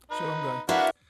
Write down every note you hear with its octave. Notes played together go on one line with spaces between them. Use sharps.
D#4 B4
D4 E4 F#4 A#4 B4 F5 F#5